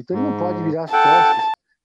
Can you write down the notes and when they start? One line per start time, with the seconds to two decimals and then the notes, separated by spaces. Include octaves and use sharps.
0.13 G#2
0.93 A4 F#5 G5 A5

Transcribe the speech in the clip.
Então ele não pode virar as costas